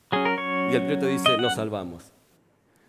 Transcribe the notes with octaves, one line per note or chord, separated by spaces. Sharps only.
F#3 C#4 G#4
A#4
C#5
D#5
F#5